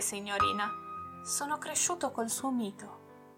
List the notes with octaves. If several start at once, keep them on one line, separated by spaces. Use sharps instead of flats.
D#6